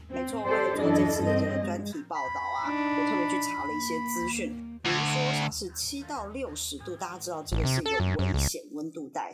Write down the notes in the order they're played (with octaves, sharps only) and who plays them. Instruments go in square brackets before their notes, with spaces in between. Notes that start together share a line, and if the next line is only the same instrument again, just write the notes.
[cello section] C4
G4 A4 C5 D5
F#2 E3 D4 E4 A4 D#5
G2 C4 D#5
G#3
[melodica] B5
[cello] D4 D#4
A#3
[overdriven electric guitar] D2
[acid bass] A1
C3
A4
F#2
F#2
C#2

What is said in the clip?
没错，为了做这次的这个专题报道啊，我特别去查了一些资讯。比如说，像是七到六十度，大家知道这个是一个危险温度带。